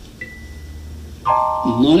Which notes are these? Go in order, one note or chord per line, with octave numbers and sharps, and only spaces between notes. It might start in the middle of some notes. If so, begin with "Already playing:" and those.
B6
D#5 G5 A5 A#5 C6 D6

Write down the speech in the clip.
Non